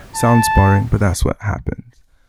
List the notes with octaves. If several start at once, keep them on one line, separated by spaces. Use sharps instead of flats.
A5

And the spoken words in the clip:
Sounds boring, but that's what happens.